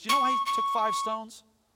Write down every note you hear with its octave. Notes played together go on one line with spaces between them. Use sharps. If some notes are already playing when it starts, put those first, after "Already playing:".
C#6
C#6